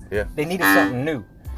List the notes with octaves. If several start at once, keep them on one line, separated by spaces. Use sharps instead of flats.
G2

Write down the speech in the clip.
Yeah. They needed something new.